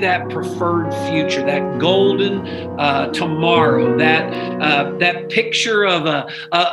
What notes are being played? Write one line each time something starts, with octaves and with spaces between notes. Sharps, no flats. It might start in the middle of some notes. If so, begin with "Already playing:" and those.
Already playing: G#2 C#3 F#3
B3
F#4
F3
G#2
G#3
C#4
C#4
F#3
G#4
F#3
F#3
B2
B3
D#4
F3
F#2
B3
F4
A#3
F3
D#4
A#4
A#3
B2
D#4
F#4
B3
F#3
F4
F#3
D#3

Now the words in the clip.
that preferred future, that golden uh, tomorrow, that uh, that picture of a uh,